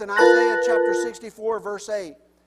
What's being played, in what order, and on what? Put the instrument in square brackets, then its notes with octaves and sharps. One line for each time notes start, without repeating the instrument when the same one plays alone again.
[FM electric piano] F4 A#4 B4 A5 F#6 A#6